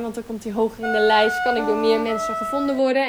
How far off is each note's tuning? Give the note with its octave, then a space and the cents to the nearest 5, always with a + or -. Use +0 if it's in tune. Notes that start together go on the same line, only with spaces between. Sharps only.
F#5 -25
D4 +5
E5 -15